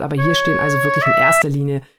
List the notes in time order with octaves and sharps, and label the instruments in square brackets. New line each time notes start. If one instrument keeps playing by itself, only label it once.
[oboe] C#5
E5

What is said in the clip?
Aber hier stehen also wirklich in erster Linie